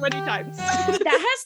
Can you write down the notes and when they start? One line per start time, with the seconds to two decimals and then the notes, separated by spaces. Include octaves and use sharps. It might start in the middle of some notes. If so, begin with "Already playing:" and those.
Already playing: D#3
0.10 G4
0.58 F#2 F#3 F#4